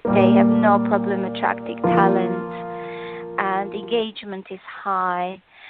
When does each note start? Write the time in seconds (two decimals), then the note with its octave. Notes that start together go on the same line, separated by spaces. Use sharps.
0.05 A#2 G3 A#3
1.84 F3 A#3 F4